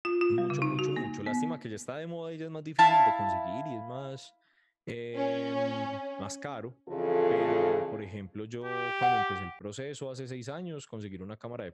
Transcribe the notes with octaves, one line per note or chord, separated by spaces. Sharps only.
F4
F4
G3
C#3
D#4
F#4
A#3
B3
E4 F5 A5
C#4
F2 C#3 E3 F4 A4
G4
F#5